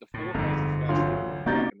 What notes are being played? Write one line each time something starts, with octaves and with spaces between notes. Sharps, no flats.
A2
G1 F2 G#2 C3 A#5
A1 D2 F#3 F4 F6
C3 A#3 C#4 D#4 F#4 D5 G6 A6